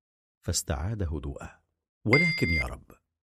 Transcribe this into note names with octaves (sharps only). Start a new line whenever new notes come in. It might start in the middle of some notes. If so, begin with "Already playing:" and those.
C7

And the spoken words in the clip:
فاستعاد هدوءه ولكن يا رب